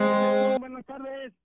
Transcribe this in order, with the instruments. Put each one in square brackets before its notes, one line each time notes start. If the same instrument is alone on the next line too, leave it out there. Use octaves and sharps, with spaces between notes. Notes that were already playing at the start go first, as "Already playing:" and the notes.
Already playing: [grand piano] G#3 [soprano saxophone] C4